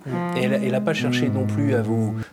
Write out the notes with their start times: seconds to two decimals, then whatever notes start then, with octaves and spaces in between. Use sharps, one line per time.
0.11 F3
0.40 G#3
0.98 B2
1.28 G#2
1.58 A2
1.87 A2